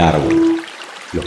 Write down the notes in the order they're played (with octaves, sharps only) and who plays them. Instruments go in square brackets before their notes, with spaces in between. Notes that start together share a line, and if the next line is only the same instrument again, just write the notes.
[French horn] E4